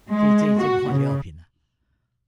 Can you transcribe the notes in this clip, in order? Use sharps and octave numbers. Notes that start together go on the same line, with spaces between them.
G#3
F#4
C#3